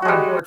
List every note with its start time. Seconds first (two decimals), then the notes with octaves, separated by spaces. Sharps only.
0.02 F#4
0.05 G#3
0.08 G3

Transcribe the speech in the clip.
on board